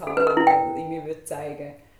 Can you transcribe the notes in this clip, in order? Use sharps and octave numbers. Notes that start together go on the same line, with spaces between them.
A4
B4
A#4
E4
G5